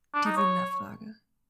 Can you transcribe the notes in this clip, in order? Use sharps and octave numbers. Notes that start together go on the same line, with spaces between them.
D4
D#4
C#5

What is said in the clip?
die Wunderfrage.